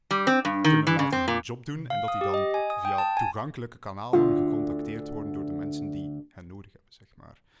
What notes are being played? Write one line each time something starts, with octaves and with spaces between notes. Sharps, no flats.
G3
C4
G2
D#3
E3
C#3
C4
A#2
F5
D#6
G4
D#5
G#5
D#6
G5
A5
G#5
D2 D3 F4